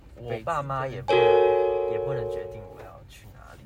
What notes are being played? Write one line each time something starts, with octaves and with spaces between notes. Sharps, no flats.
F#4 A4 A#4 C#5 G#5